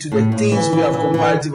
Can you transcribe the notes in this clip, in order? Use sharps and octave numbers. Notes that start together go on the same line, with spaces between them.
A2
A2
E3
E3
E3
E3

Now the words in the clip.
to the things we have comparative